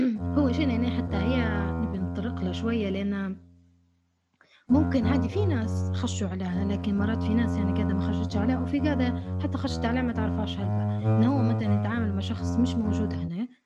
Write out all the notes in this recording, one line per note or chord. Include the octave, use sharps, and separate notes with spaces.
F2
E2
F2
F2
F2
G2
F#2
F2
F2
F2
F2
F#2
E2
F2
G#2
A2
A2
G#2
F#2
F2
F2